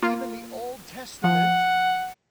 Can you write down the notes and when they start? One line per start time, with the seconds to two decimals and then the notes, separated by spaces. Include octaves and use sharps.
0.02 A#3 F4
1.24 F3 F#5